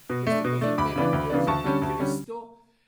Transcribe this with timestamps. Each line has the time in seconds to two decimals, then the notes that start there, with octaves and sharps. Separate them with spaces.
0.10 B2
0.27 A3 D4
0.44 B2
0.61 A3 D4
0.78 D2 B5 D6
0.96 C#3 E3 B3 D4
1.13 D2
1.30 C#3 E3 B3 D4
1.47 D2 A5 C#6
1.64 D3 G3 C#4
1.82 D2
1.99 D3 G3 C#4